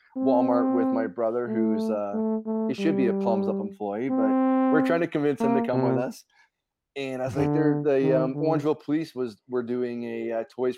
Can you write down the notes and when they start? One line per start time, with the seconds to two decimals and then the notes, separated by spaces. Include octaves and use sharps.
0.17 C4
1.48 A3
2.14 A3
2.46 A3
2.79 G3
4.10 C4
5.40 A#3
5.73 C3
7.37 D3
8.02 D#3
8.34 D3